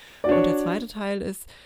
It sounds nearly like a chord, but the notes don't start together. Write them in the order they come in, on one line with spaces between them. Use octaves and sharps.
D5 F#4 D4 C#5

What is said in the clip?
Und der zweite Teil ist